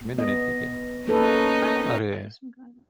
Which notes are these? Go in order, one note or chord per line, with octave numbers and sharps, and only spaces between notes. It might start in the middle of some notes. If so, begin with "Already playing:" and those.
B3 D#5
A#3 C#4 D#4 A4 B4